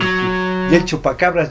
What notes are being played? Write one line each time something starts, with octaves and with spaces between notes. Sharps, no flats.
F#3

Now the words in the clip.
y que ya el chupacabras